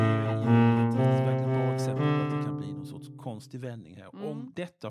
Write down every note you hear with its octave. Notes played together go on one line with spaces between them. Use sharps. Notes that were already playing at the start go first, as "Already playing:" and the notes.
Already playing: A2
A#2
C3
C3
D3